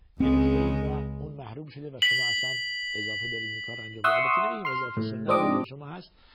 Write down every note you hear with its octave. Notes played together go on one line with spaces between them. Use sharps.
C#2 C#3 G#3 C4
B6 F#7
E5 F#5 C6 C#6 D#6 E6
C6 F6
A2
G#2 F3 C4 D4 D#5 D6